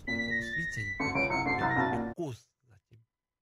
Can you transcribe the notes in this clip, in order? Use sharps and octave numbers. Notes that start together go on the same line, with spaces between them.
A#2 B6
B6
A#6
A6
A#6
B6
D2 D3 C#7
C#2 C#3 D7
C2 C3 C#7
D2 D3 C7
A6
C2 C3
A#6
B1 B2
A6
A#2